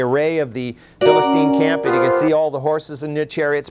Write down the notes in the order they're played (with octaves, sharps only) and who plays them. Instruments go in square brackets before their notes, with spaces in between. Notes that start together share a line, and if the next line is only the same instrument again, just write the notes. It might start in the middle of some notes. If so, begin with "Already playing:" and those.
[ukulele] F#4 F#5 [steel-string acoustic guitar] A#4 D5
[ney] C#4
[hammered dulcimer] F3 B3 G4 [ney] F4